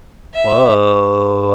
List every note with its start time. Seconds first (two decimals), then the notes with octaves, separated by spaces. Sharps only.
0.34 E5